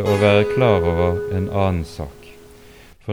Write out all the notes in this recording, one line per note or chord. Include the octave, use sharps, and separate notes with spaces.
B3 G#4